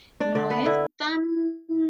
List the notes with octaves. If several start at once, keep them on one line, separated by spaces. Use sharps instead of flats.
D4 D5
D3 D5
B3 B4
D3 E4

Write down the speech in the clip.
no es tan